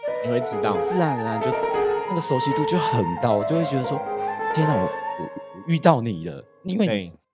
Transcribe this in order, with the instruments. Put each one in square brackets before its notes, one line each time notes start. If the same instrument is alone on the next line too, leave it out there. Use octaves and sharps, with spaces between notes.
[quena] D5
[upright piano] B4 [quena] D#5
[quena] E5
[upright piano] A4 [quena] F#5
[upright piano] G#4
A4
[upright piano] G#4 [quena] F5
[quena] F#5
A5
A#5
G#5
A5
A#5
F5
[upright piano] A4 [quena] E5
[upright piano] A#4 [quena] D#5
[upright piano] A#4
[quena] G5
[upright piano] G#4 [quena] F#5
[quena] A5
A#5
B5
A#5
[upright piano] A4
A4
[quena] A5
A#5
A#5
F5
E5
[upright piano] D5 [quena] E5
[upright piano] C#5 [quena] E5
[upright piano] C5 [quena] F5
[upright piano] B4 [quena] F5
[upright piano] A#4 [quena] F5
[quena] G5
[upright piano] G#4 [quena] G5
[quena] G5
A5
[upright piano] A4 [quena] A5
[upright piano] A#4
[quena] A5
[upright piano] C5
C#5
[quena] A#5